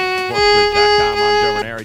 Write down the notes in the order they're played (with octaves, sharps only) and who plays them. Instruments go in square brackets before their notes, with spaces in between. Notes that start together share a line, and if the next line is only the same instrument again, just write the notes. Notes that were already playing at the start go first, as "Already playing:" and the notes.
Already playing: [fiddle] F#4
G#4
G#4
G#4